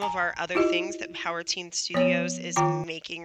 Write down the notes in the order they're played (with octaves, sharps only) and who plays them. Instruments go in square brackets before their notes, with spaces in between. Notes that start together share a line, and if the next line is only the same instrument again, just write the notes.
[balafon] G#5 A#5
E4 F4 G4 D#5
F3 B3 C#5
D#3 F4 G5 A#5 D6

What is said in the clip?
of our other things that Power Teen Studios is making